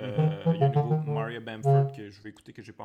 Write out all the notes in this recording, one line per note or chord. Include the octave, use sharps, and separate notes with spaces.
D#3
E3
C#3
D3
D#3
D3
C#3